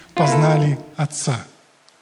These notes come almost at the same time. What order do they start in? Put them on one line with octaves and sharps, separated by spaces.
F4 B4 E4 A#3 A4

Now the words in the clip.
познали отца.